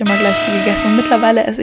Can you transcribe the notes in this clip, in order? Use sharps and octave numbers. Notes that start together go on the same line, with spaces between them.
D#4 E5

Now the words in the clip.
immer gleich viel gegessen. Und mittlerweile esse